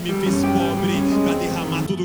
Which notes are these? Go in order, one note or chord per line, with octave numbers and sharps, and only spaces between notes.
G3
C#4
G4
G3
G3
C#4
G#3
C4
F2
D#3